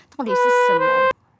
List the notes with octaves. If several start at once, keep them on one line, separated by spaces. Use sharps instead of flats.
B4
C5